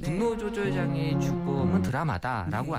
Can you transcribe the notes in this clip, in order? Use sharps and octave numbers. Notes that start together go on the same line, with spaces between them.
A#3
C#3
F3
F#2